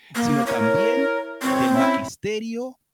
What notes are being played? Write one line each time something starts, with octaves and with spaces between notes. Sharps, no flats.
A#3
E4 A#4 C#5
G#1 C#2 C4 C#5
C#4 E4